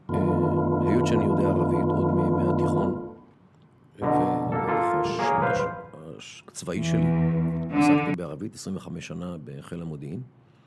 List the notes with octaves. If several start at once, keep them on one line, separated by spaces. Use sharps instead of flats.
F#2 D3 D#3 A3 B3 F4
B2 D3 A#5
A#3 A4
A#3 F4 A4
A#3 G#4 A#4 C#5
B4 C5 F5
E2
D3